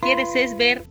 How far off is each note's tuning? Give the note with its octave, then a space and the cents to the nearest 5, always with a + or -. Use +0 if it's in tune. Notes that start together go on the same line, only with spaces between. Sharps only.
F4 -35 B4 +10 C6 +0